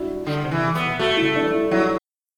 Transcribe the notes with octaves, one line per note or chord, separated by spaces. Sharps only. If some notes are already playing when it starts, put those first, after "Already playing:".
Already playing: D4 E4 F#4
D3
E3
B3
A3 F#4
E4
D4
E4
F#3 E4